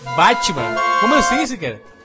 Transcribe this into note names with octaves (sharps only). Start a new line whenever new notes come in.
F5 B5
A3 F4 F5
C5 F5 C6 C#6
F#5